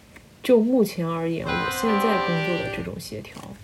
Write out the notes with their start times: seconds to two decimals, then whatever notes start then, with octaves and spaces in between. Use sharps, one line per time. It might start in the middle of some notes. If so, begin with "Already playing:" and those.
1.46 B3 C4 B4 C5
1.88 D4 G4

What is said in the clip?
就目前而言，我现在工作的这种协调